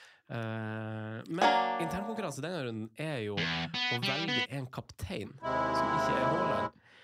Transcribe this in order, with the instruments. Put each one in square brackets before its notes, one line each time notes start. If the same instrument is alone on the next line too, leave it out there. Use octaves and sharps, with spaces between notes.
[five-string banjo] F#3 A#3 D4 F#4 G#5
[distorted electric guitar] E2
B3
G3
B3
[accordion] D#2 C3 G#3 E4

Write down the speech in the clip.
Eh, Men internkonkurranse denne runden er jo å velge en kaptein som ikke er Haaland.